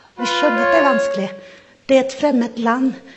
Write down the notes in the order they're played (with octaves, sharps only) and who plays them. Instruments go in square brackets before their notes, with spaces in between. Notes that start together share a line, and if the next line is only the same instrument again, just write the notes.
[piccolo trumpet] F4 [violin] B4
[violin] C#5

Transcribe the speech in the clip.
Vi skjønner at det er vanskelig. Det er et fremmed land.